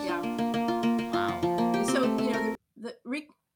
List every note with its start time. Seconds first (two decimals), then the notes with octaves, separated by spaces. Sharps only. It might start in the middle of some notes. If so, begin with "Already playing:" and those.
Already playing: D4
0.08 F4
0.23 A#3
0.38 A#3
0.54 A#3
0.68 F4
0.83 A#3
0.99 A#3
1.13 F4
1.28 F3
1.43 F3
1.58 A#3
1.74 G4
1.88 C4
2.03 A3
2.18 A3
2.33 A#4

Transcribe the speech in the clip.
Yeah. Wow. So you know the the Re-